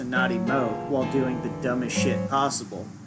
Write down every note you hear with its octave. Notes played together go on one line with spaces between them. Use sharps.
F#3 F#5
B2 D3 A#3 F4 G#4
D#2 D3 E3 B3
G#2 F#3